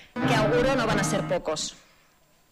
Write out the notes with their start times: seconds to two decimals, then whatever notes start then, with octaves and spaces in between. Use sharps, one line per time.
0.16 B3
0.20 D2 C3 D#3 C4
0.44 D4
0.56 D4
0.79 D4
0.90 D#2 D#3 C4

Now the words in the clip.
que auguro no van a ser pocos.